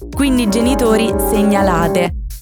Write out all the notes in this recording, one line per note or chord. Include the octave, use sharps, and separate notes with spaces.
D#4
G#2 E4
G3 C#4
G#4
G#2 G4
G3 C#4
G#2 G#4
G4
G3 C#4 G#4
G4
G#2 E4
G3 C#4